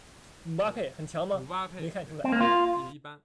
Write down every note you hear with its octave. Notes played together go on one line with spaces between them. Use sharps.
C4
A#3
F4